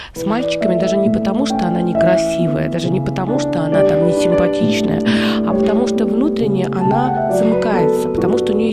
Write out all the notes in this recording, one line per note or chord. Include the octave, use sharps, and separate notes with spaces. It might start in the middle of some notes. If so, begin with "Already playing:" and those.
E3 B4
D5
A3 E5
E5
A2
C#4 G5
E3 E5
B3
C#3
D4
G3 D5
B4
D4
D5
A2
A2
G3 C#5
B3
C#3
C#3 A5
G5
F#5
E5
F#3 D5
B4
B3 A4
A4
G2 F#4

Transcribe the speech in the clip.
с мальчиками даже не потому, что она некрасивая, даже не потому, что она там не симпатичная, а потому что внутренне она замыкается, потому что у нее